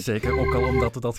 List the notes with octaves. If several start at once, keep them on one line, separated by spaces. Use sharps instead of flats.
D2 G4 C6